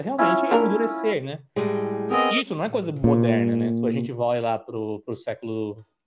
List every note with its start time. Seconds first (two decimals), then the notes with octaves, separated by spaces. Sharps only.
0.18 C#4 E4 F4
0.51 A#3 D4 A#4
1.56 A2 G3 G#3
2.10 B3 C4 G#4 A#4 D#5
3.04 A#2